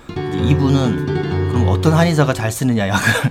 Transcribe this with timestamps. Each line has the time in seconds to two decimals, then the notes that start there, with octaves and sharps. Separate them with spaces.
0.09 F4
0.16 D3 F#4
0.38 F2
0.62 F2
0.84 D3
1.07 D3 G4
1.15 F#4
1.23 F4
1.30 F#2 F#4
1.54 F#2